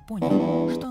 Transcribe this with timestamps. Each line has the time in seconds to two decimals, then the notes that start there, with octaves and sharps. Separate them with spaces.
0.21 E2
0.30 G2
0.39 E2